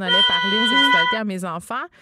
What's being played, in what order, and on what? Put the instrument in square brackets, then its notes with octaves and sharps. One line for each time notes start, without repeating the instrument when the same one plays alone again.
[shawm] B4 [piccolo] G7
[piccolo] G7